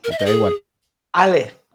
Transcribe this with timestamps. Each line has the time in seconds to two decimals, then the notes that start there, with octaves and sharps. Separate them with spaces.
0.04 A#4
0.12 E5
0.19 D#5
0.26 G#4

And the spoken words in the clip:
¿O te da igual? Ale,